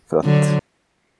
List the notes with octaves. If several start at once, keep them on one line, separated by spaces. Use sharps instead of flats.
D3 F#3